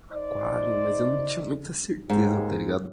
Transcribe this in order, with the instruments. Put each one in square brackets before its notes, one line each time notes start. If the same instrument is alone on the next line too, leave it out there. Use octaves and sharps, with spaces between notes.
[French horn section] D#4 C5 D5
[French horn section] D#2 [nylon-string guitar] G#2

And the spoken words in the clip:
aquário, mas eu não tinha muita certeza, tá ligado?